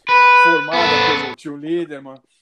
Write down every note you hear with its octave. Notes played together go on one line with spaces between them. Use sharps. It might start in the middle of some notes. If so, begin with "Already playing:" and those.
B4
B3 A4